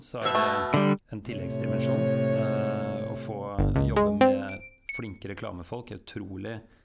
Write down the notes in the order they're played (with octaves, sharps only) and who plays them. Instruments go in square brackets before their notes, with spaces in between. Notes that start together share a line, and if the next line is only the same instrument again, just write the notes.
[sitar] B2 E5
[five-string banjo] A3
[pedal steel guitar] D3 G3
[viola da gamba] A2 C3 C#5
[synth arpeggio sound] G1
C#2
G#3
C4
D7
C#7